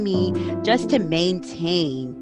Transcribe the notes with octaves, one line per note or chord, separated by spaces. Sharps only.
G2
F3
E4
F3
A3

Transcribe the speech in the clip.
me just to maintain